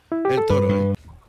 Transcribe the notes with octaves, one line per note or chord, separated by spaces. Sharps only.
E4
G4
A4
G2 B4
G2